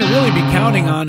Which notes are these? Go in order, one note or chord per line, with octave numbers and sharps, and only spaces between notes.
C#3 C4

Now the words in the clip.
to really be counting on